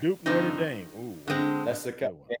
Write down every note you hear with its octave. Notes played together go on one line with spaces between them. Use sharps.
G2 D3 F3 C4 D#4
D3 G#3 C4